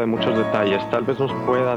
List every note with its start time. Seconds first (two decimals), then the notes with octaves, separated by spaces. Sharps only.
0.16 A2 F#3 C#4 E4 D#5
0.35 C#5
0.44 D#5
0.72 A5
1.29 B2 F#3 A3 E4 B5
1.47 C#6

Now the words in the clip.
de muchos detalles, tal vez nos pueda